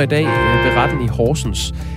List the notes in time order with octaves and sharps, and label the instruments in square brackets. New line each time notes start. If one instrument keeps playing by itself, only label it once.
[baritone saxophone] A#2 [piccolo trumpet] C5